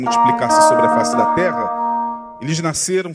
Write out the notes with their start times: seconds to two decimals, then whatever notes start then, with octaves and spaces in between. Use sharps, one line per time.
0.06 A#3 A#4
0.28 A#3
0.49 D#4
0.71 A#3
0.91 A#3
1.13 A#3